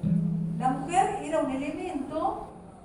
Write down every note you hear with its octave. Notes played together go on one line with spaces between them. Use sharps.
E3 G3 G#3